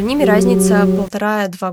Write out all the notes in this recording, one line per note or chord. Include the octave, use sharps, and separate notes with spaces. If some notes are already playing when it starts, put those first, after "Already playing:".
F#3 G4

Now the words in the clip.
ними разница полтора-два